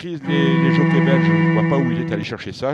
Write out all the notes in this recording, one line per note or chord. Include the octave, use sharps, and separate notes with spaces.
E3 F#3